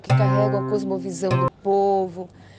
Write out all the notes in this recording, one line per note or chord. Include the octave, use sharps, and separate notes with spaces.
C3
C3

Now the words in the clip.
que carregam a cosmovisão do povo,